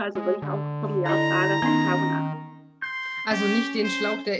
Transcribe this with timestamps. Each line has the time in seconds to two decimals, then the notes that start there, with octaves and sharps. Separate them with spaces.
0.15 G#3
0.42 D3
1.06 E4 A4 D#5 A#5
1.62 D#3 B3 C#4 D#4
2.82 C6 G6
3.31 C#4 G4
3.83 C5